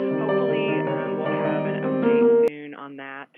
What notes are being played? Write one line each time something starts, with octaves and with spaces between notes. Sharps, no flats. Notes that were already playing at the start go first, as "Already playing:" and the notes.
Already playing: G3 C4 D5
D#3
G3 D5
D#3
D#3
D#3 C#5
G3
D#3 D5
D#3 D#5
G3
C4
A#3
A#3